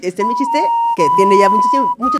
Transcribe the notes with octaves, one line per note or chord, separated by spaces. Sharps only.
B5
A#5
B5
D#6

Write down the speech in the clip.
está en mi chiste que tiene ya mucho tiempo, mucho